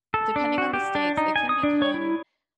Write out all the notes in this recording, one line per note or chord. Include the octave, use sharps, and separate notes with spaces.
A4
D4
F#4
G4
D4
D#4
G#5
D#6
D4
C#5
E4